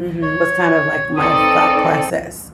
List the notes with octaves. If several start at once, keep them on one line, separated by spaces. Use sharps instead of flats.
C#5
C4 D#4 A4 B4 D5 A5 D#6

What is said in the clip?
Mhm. Was kind of like my thought process.